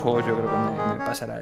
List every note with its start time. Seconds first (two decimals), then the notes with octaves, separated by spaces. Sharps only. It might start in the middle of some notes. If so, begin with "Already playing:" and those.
Already playing: G#2 D#3
0.13 F#3 F#4
0.45 G3 G4
0.77 G#3 G#4
0.98 C#4 C#5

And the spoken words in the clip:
juegos yo creo que me, pasará